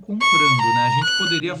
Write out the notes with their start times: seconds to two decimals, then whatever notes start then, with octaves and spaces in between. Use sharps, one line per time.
0.21 C#6
0.61 A#5
1.04 F#6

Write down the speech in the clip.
comprando, né? A gente poderia uhum.